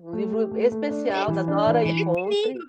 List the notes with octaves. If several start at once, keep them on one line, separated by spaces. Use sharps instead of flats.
A3
G4
A3
A3
D4
G4
E3
D4
E3
E3